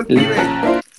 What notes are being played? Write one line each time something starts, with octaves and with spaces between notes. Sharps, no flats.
A2 C#3 A6 F#7
A#1 A#3 C#4 A5 A#5 F#6
A#3 D4 E4 F4 C5